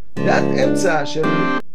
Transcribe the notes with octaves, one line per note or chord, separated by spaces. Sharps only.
C#2 F3 A#3
D4
F3 A3 C4 D4 G4